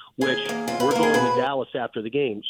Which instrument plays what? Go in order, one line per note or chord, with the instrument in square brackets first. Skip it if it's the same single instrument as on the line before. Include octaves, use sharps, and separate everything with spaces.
[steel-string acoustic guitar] D#2 G#4
D#3 A#3
D#2 F4
B4
D#3 A#3 A#4
G#4
B2 B4